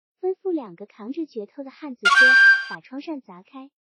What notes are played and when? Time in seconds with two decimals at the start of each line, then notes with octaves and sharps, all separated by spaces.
2.05 F6
2.11 C#6
2.16 G6